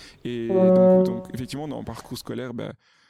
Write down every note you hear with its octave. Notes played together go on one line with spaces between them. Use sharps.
F#3